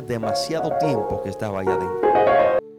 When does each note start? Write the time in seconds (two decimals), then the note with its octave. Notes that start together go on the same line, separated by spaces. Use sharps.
0.23 C#5 F5
0.59 D#5 F#5
0.71 C#5 F5
0.83 A#4 C#5
0.95 G#4 C5
1.67 F#4 A#4
2.03 G#4 C5
2.15 D#5 F#5
2.27 C#5 F5
2.39 C5 D#5